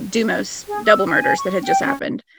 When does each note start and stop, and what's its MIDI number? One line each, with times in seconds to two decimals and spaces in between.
0.68 0.78 68
0.85 0.99 88
1.07 1.33 80
1.38 1.56 85
1.63 1.76 79
1.84 1.93 61